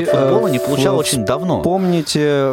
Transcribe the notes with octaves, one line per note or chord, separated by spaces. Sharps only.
F#4 D5 E5